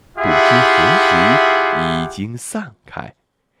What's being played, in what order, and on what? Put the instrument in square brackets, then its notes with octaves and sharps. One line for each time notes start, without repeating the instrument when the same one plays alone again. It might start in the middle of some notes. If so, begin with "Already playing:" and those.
[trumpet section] E4 F4 G4 G#4 E5 F#5